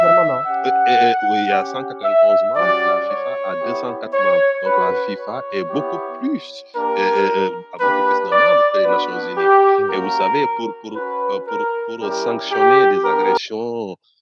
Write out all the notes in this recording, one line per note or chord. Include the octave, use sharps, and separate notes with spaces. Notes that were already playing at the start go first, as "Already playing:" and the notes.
Already playing: E5
C#4 G4 F#5
C#4 G4
E5
G3 C#4 F#4 D5
C#5
B3 E4 G4
C#5
C#4 F#4 B4
C#5
B3 E4 G4
A#3 D4 G4 A#4
A#3 D4 G4 B4
D5
B3 D4 F#4 B4
G4
A#3 C#4 F#4 A#4
C#4 F#4 B4
A#4
G3 C#4 E4 G4 A#4
G4
B3 D4 G4 A#4